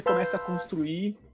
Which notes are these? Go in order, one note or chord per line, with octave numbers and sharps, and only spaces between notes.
B4 F5 A5 C6 E6 G6